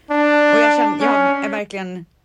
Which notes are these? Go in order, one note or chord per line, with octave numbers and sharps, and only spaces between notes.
D4
C#4